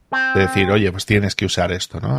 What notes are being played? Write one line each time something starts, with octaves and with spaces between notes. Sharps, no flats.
C4